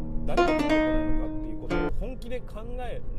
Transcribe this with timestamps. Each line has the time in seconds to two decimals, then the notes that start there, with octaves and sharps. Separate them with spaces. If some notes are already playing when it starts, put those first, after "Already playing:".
Already playing: D#2
0.37 F4
0.48 D#4
0.59 D4
0.69 D#4
1.71 D3 F3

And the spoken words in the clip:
誰もついてこないのかっていうことを本気で考え